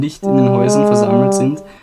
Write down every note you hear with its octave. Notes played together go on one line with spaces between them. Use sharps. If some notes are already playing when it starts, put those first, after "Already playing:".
G3
G#3
G3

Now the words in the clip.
nicht in den Häusern versammelt sind,